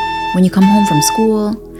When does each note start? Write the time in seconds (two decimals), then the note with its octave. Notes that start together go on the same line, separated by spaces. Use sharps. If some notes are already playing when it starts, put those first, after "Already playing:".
Already playing: A5
0.61 A5